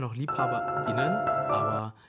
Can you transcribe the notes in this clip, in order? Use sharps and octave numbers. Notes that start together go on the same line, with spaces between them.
E6
F5 F6
E6
F6
E5 E6
F5 F6
E5 E6
D5 D6